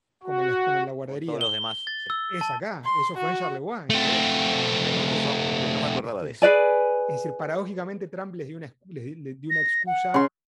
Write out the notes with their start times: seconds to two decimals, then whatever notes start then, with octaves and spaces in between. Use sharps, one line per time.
0.23 F#4
1.41 G7
1.87 A6
2.10 E6
2.41 A5
2.84 C6
3.17 F#4
3.90 A3 C4
6.42 G#4 B4 D5 G#5
9.50 A#6
9.87 F#5
10.14 C#3 C6